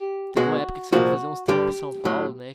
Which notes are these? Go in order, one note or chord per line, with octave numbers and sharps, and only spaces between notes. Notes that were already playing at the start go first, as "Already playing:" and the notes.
Already playing: G4
B1 B2 G#3 F#4
C2 A#2 F3 G#3 F#4
G2 D3 G3 G4
A2 F#3